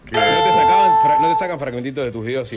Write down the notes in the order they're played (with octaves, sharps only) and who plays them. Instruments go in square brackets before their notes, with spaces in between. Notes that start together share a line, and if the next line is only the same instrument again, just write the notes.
[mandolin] A4 F5